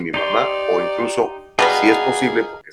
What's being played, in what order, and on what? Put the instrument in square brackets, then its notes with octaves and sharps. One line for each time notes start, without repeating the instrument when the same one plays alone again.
[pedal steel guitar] D#4 G4 C6 [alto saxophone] D5
[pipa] B2 G3 B3 [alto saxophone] G#4 [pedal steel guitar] D#5 F5 A#5